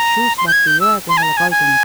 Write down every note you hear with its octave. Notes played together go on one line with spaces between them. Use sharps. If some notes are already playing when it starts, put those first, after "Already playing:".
Already playing: A#5
C6
G6
G#6
G6
E6
C6
G#5
A#5
G#5
G#5